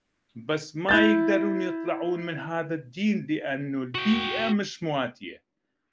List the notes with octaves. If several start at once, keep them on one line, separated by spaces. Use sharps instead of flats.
E4 G6 A6
F#4 G5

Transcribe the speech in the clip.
بس ما يقدرون يطلعون من هذا الدين لأنه البيئة مش مواتية.